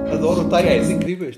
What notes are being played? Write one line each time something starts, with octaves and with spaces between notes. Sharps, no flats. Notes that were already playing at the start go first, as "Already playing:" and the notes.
Already playing: A1 C#4
G#2 E3 G#3
A1
G#2 E3 G#3
A1 C#4
G#2 E3 G#3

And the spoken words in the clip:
Adoro timings incríveis.